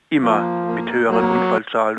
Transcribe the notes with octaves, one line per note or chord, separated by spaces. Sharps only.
F3 A#3
A#3
F#3 A#3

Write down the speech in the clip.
immer mit höheren Unfallzahlen